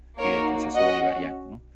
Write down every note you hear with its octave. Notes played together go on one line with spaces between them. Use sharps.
A#3 D#4 F#4 A#4 C#5
C#4 F#4 D#5 F#5